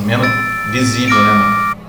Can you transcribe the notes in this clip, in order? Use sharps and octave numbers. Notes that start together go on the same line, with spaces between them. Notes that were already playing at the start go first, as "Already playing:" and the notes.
E6 A6 D7
D6 F6 A#6 D7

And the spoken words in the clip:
menos visível, né, mano?